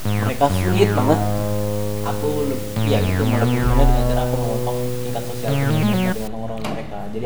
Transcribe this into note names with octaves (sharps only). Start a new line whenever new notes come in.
G#2
F#2
G#2
A2
G#2
F#2
A2
B2
C#3
D#3
G#3
F#3